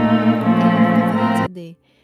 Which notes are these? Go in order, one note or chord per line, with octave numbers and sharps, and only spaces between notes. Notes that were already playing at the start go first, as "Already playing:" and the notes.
Already playing: A#2 A3 D#4
A#2 F3 A3 C#4
A2 F3 A3 C4 A#4